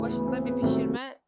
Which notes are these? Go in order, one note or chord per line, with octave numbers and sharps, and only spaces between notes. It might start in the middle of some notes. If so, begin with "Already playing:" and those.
Already playing: D2 C#3 E3
B3
C4
B3
C2 C3 D#3 F#3 A3 C4